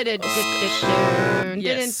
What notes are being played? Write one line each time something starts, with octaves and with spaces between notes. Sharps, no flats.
A2 E5 C6 D#6
C2 A#2 E4 G4 C5
G#3 B4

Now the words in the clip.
Oscars. Yes.